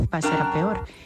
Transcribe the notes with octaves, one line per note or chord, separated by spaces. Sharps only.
F#2 D4 A#4 G5 A#5